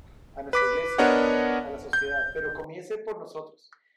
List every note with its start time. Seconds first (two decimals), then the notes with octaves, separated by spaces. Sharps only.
0.53 B4 D6 B6
0.98 B3 D4 A#4 C#5 D#5 F#5
1.93 G6